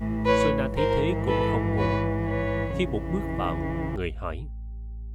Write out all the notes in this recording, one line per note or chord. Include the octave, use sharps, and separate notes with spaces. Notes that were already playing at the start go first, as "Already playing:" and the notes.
Already playing: A2 E3
B4 C#5
G#2 E3 A#4 C5
A4 B4
B4 C#5
B4 C#5
F2 C#3 E3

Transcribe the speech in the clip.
Sona thấy thế cũng không ngủ. Khi Bụt bước vào, người hỏi